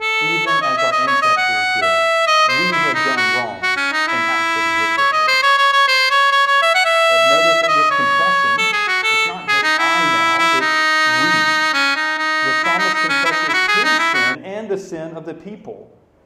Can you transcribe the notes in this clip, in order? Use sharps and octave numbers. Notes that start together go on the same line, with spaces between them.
A4
C#5
D#5
E5
D#5
C#5
D#5
F#5
E5
D#5
C5
E4
D#4
F#4
F#4
C#4
D#4
E4
C#5
D#5
C5
C#5
C#5
C#5
C5
C#5
C#5
C#5
E5
F#5
E5
E5
D#5
C#5
A4
G#4
F#4
A4
G#4
D#4
E4
E4
D#4
C#4
D#4
D#4
E4
D#4
D#4
C#4
E4
D#4
E4
F#4
G#4
D#4
E4
F#4